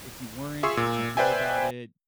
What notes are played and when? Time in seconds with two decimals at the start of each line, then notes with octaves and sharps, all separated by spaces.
0.63 F4 G#4 E5 C6 C#6 E6
0.77 A#2
1.17 B4 C5 D5 E5 G5 G#5